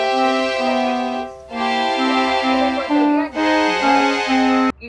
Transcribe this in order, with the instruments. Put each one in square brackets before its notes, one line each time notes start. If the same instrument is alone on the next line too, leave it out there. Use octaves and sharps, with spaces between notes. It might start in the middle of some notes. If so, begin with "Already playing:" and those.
Already playing: [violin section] G4 C5 E5 G5
[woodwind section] C4
B3
[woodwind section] A#3 [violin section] E4 G4 C5 F5 A5
[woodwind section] C4
C4
D4
[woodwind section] D#4 [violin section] G#4 C5 D#5 F#5 A5
[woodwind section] C#4
C4